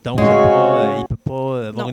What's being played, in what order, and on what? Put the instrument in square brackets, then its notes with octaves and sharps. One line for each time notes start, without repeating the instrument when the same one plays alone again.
[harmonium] C#3 C#4 C#5 [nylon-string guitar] G#3 [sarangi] F#4